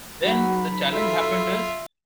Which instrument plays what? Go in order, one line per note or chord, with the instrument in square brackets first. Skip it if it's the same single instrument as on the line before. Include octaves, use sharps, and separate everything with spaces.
[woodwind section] C#2 D#4 B5 [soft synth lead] F#3 [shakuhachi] F#4
[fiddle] F4 E5 [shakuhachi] A4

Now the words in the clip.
then the challenge happened is